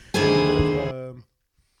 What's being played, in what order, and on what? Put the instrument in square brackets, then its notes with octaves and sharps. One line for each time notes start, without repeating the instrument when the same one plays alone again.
[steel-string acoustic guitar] D#2 D3 E4 G#4 C5 G#5